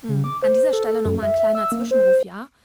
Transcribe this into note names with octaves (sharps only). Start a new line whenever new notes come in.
C#3
D6
C5
A4
A4
F#2
E5
E5
E6
A#3
C5